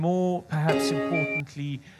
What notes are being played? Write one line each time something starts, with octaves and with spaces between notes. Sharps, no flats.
C#4 G#4 D#5
D7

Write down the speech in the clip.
more, perhaps importantly,